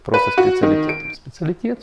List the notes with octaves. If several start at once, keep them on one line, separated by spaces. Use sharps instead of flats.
B4
F#4
D#3
D7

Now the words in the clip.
просто специалитетом. Специалитет,